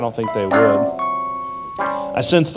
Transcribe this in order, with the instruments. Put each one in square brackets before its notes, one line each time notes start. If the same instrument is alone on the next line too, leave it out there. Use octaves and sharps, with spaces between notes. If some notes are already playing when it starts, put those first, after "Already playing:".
[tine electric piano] E5 B5
[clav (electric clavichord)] C3 F#3 F4 [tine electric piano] C#4 D5
[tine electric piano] C#6
[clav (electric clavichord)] G3 C#4 C5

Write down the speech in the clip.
don't think they would. I sensed